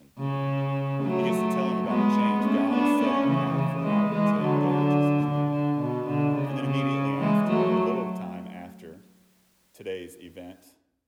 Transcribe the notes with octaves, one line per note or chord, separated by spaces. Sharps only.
C#3
F#3 A3
G#3 B3
A3 C#4
B3 D4
A3 C#4
C#3 E3
C#3
E3 G#3
E3 G#3
D3 F#3
D3
D3
D3
B2
D3
C#3
C#3
E3 G#3
F#3 A3